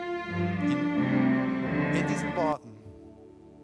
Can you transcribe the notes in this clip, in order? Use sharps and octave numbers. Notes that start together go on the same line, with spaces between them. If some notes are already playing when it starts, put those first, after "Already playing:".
Already playing: F4
G2 F3
D4
D2 C3 G3
C4
D#2 D3 F3
D4